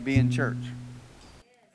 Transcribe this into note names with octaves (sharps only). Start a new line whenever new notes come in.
B2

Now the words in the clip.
be in church.